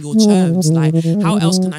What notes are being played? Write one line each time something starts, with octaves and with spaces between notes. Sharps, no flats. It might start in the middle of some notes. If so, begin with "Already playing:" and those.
A3
G#3
F#3
E3
F#3
D#3
E3
D#3
E3
E3
G#3
E3
G#3
E3
F#3